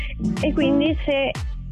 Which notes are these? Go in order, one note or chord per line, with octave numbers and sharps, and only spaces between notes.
A2 F#3
A2 E3 E4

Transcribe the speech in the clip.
e quindi se,